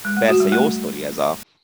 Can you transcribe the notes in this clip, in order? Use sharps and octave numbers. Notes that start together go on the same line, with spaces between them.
G#3
A3
F#4
G3
A3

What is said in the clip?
Persze jó sztori ez a,